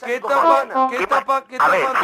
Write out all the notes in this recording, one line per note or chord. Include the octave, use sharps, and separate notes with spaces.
E4
C4